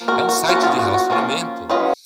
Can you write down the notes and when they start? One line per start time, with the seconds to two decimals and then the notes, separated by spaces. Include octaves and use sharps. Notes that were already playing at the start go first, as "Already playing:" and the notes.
Already playing: F3 A#3
0.08 F#4 A#4
0.29 F#4
0.49 F3 A#3 C#4 F4 F#4
0.63 F4 G#4
0.79 F#4
0.94 F#4
1.10 F3 A#3 C#4 F4
1.69 F#3 C#4 F4 B4 D#5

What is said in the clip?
É um site de relacionamento